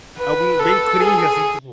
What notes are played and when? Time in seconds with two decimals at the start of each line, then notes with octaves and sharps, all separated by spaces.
0.18 B4
0.59 A4
1.00 G#4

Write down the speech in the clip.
Algum bem cringe, assim, tipo.